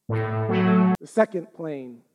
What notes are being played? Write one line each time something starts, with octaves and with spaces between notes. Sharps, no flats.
A2
F#3 A3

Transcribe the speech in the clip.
the second plane